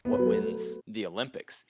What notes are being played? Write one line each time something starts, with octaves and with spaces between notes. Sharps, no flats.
B3
B4
F#3
A3